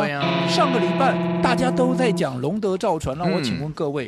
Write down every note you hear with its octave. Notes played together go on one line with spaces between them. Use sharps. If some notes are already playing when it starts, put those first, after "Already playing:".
F3 E4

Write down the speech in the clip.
对啊。上个礼拜大家都在讲龙德造船，那我请问各位。